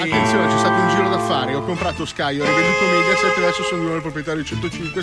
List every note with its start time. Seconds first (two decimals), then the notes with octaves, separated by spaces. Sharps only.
0.12 A2 F4 G4
2.40 G#4 C5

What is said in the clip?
Attenzione, c'è stato un giro d'affari. Ho comprato Sky, ho rivenduto Mediaset e adesso sono di nuovo il proprietario di 105.